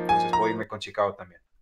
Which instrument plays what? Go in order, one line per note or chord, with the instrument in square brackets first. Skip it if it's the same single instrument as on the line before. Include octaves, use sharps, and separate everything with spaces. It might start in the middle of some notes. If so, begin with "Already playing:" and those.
Already playing: [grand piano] F3 A#3 D#4
[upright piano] G#5
A#5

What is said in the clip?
Entonces voy a irme con Chicago también.